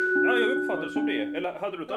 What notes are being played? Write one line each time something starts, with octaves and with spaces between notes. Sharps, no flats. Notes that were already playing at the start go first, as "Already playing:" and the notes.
Already playing: F#4 F#6
D4
D4
D4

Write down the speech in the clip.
Ja, jag uppfattade det som det. Eller hade du ett ja.